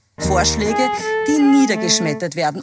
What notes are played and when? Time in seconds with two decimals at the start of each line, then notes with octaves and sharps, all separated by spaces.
0.19 D#2
0.69 G#4
1.01 A4
1.41 G#4
1.74 A3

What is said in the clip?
Vorschläge, die niedergeschmettert werden.